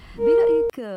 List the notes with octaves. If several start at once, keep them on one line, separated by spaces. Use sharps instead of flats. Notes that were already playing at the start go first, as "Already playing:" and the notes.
A#4